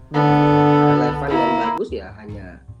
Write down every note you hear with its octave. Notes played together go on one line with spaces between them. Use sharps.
D3 B3 A4
A#3 E4